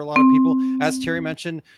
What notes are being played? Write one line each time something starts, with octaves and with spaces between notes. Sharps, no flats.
C4